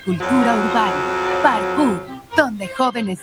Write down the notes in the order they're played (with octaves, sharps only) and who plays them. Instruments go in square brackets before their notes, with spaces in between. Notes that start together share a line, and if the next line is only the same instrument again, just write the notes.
[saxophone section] F2 F#3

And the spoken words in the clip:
Cultura Urbana, Parkour, donde jóvenes